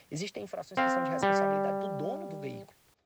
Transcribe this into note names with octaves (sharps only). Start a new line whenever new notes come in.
C4 F5
G3